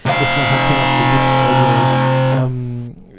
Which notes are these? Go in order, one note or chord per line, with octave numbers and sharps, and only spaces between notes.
C3 F5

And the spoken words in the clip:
ist nochmal ein Thema für sich. Also ähm,